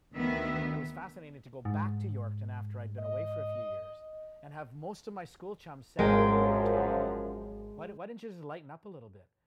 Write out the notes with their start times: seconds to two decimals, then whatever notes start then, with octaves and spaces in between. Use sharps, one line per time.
0.14 D2 D#3 B3 E5
1.65 G#2
2.99 D#5
5.99 G#1 F#2 F3 G#3 A#4 G5